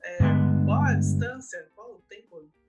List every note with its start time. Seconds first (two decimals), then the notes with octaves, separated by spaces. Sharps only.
0.20 G2 D3 G#3 B3